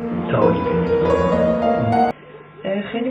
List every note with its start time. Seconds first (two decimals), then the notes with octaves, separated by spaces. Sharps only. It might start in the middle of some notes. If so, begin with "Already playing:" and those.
Already playing: F2 A#3
0.11 F3
0.41 F2 B4
0.64 A#4
0.72 F2
0.87 A#4
1.01 F2 B4
1.10 C#5
1.32 A#3 D#5
1.62 A#3 F5
1.92 A#3 F#5